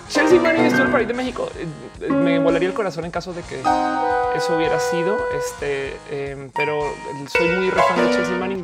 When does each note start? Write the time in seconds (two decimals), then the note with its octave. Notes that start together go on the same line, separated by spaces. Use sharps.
0.15 D#4 G4 A#4 C5
0.30 B2 D5
0.45 C7
0.57 B2 B3 F4 A4
0.70 F#1 G6
2.10 C#4
3.65 C4 D#4 F#5 G5 D#6
4.02 B4
6.56 A#5 D7
7.35 A#4 B4 C#7 E7
7.78 C#5 E5 F5 G#5 B5 C6
7.96 B3 A#4 D5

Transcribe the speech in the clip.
Chelsea Manning estuvo en el parade de México. Eh, me volaría el corazón en caso de que eso hubiera sido. Este, em, pero soy muy refan de Chelsea Manning.